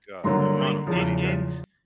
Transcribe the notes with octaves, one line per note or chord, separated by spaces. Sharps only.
G2 D3 F#3 A#3 A#5 C6
E2 C#3 F3